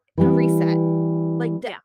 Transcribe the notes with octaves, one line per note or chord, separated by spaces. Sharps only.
E3 G3 C4